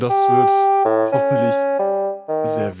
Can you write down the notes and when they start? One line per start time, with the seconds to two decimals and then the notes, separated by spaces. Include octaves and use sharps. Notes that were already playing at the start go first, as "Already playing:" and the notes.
0.10 G4
0.85 A2
1.12 C#4
1.79 G3
2.28 D#3